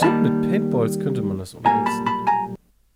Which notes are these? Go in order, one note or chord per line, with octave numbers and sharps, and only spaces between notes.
D#2 D#3 G3 A#3 A5 B5
B1 A#2 G3 A#3 G#5 A#5
A5 B5
A5 B5
G#5 A#5